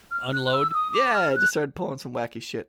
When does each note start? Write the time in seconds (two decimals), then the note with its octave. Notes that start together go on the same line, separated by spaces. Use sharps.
0.11 F6
0.33 F#6
0.53 E6
0.74 D#6
0.94 D6
1.14 F6
1.36 F#6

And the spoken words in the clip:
unload? Yeah, I just started pulling some wacky shit.